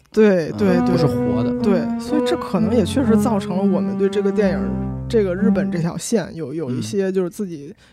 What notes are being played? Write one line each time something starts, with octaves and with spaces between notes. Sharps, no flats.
D2 C3 B3
B3
A#3
B3
F#2 C#3 A3
G#3
G3
C2 C3
G3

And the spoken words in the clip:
对对对，不是活的。对，所以这可能也确实造成了我们对这个电影、这个日本这条线有有一些就是自己